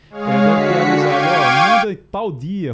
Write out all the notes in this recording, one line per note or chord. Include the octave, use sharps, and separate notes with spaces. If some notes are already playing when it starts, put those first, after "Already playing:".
G#3 G#4 C#5 F5
D3 F#4 B6 C#7
F5 G5 C#6 D6 G#6 D#7